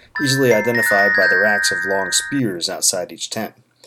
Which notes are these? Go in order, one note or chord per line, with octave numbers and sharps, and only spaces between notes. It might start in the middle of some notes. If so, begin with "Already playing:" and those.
B5 E6 G6 A6
A#5 C7
A#6
A6
D#6 F#6 A#6
A#6
G#6
A#5 G6